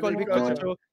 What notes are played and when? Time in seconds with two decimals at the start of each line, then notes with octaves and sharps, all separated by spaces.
0.01 A2
0.10 G#3
0.18 A3
0.27 B2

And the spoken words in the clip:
con el bizcocho